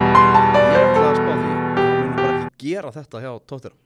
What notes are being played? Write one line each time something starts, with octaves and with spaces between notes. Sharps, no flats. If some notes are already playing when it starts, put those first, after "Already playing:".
Already playing: E2 B2 G3
C6
A5
D5
C5
A4
G4
G4